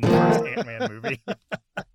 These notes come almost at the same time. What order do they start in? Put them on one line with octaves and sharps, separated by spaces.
D3 F3 A#3 D#3